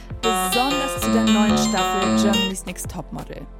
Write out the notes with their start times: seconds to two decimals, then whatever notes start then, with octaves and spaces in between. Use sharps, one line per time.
0.24 F#3
0.52 G4
0.71 F3
1.02 A2
1.27 A3
1.50 D2
1.65 C6
1.78 F#3
2.02 A2
2.33 A#4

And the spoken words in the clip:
besonders zu der neuen Staffel Germany's Next Topmodel.